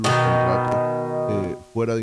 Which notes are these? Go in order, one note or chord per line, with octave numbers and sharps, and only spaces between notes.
B2 D#3